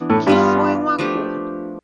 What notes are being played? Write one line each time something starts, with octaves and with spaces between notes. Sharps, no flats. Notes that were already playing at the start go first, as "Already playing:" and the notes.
Already playing: E3 B3 D4
A2 A3
G2 E3 G3 B3 F4
F3 A3 D4 G4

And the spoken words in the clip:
que foi um acordo,